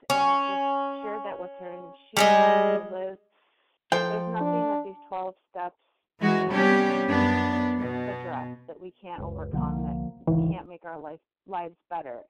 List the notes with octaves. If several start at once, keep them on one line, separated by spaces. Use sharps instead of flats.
C#4
G3 G#3 D#5
F3 A4 C5 G5
D4
E3 G#3 F#4
C3 G3 B3 C#4 D4 G4
F#2 B3 D4
B2
F#1 C#2
C2 D3 F3 A#3
G#1 C#2 D#3 E3